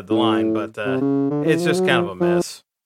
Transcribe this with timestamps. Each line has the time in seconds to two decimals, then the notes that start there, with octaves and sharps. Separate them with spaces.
0.11 A2
0.85 C3
1.01 C#3
1.30 D3
1.45 E3
1.60 F3
1.76 F#3
1.90 F3
2.20 F3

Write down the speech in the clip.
the line. But uh, it's just kind of a mess,